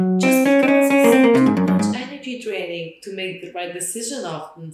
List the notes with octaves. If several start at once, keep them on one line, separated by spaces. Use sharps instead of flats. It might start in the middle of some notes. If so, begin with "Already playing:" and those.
Already playing: F#3
C4
C#4
C4
C#4
C#4
A#3
C4
A#3
C3
G#2
F#2
F#2
G#2